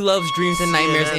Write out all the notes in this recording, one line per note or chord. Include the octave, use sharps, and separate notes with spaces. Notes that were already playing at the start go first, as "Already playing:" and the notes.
C#6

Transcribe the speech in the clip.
loves Dreams and Nightmares CNN,